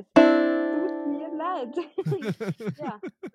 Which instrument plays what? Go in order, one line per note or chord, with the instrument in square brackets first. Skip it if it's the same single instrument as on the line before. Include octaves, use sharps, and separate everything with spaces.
[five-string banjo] C4 D4 E4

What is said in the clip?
Es tut mir leid. ja,